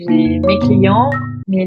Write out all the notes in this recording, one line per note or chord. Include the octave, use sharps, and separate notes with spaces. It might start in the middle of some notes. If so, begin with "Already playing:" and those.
C#3 A#3 D#4
F2
C#5 D6
A2 C#3 B3
E6 A#6